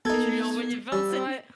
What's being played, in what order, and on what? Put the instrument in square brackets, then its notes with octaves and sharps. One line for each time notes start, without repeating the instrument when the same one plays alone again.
[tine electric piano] B3 G#6 [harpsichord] D#4 A4
[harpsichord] G3 [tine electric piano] E6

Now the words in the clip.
Et tu lui as suis- envoyé 27 Ouais.